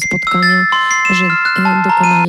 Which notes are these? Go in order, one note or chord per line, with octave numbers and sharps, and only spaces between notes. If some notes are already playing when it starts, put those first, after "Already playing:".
C7
E6
A6
C6
C7
E7
F6
F#6
A5
A#5
D#7